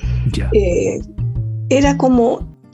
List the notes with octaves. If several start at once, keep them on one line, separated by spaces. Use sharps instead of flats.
B1
B1
A2
G#3
A#2
A2
E3
D#3
D#3